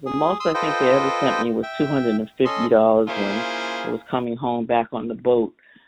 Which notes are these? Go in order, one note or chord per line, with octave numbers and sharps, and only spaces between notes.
G#4
C6 D#6 E6
F4 A4 B4 C5 D#5 G5
E5 G5
C#4 A4 D#5 C6
A#3 C#4 E4 F4 G#4 C5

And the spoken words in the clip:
The most I think they ever sent me was two hundred and fifty dollars when I was coming home back on the boat